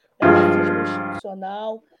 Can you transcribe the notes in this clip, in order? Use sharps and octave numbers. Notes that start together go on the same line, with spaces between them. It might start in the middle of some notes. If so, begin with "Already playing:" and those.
G2 F3 G#3 F4